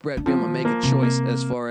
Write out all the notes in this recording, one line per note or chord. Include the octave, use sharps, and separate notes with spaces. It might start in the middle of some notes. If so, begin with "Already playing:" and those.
D4
F3 C4
D#3
A#3
C3
A#3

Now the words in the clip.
Brett Bielema make a choice as far